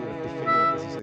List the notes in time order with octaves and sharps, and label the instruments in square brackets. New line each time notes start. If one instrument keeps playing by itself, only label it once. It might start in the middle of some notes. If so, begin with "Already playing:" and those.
Already playing: [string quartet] C#3 E3 G#3
[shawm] E5